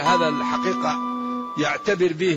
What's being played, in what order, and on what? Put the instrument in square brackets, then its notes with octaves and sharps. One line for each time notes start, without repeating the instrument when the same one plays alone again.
[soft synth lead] B3 [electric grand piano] B5 [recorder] D6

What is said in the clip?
هذا الحقيقة يعتبر به